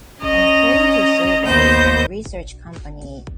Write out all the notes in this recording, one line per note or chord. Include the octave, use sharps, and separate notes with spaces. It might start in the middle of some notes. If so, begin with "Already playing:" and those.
C#4 D#5 A#5
D#2 B3 C5 G6 A#6